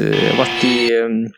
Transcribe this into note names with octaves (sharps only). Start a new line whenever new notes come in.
A#2 B3
E6 C#7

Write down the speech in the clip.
Eh, jag har varit i